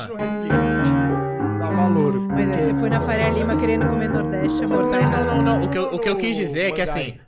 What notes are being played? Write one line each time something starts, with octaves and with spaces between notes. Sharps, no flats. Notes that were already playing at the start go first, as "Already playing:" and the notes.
G#3
D#2
C#3
G4
G#2
G3
G3
C#2
C#3
E2
E2
D#3
D#2
D#2
D#3
B3
E2
C#3